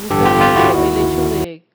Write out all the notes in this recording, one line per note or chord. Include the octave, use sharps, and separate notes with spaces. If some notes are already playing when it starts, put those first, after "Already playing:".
A1 G2 D3 G4 A4
F4 G4
F4 G4
E4 F#4
D#2 D#3